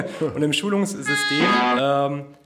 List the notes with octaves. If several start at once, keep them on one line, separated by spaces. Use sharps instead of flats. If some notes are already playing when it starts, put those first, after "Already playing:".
G#4
B2 B3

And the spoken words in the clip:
und im Schulungssystem, ähm,